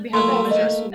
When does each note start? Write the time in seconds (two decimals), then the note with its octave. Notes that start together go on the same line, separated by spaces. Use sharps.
0.13 A3 A#3 E4 C6
0.51 D#5